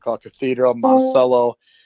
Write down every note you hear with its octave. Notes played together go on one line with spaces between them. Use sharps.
C4